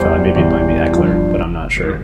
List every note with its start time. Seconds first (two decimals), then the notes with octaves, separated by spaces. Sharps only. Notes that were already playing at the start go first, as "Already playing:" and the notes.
Already playing: E2 E3 G3 C5
0.36 E2 E3 G3
0.93 G2 F3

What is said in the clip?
NFL. Maybe it might be Ekeler, but I'm not sure.